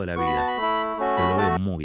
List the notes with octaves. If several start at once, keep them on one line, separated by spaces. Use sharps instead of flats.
B3 F#4 C#6
B5
A5
B5
A3
E4
A3 C#4 F#4
B5
A3 F#4 A5